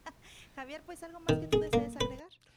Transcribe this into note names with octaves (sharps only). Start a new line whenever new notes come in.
D#3
G#4
A#3
B4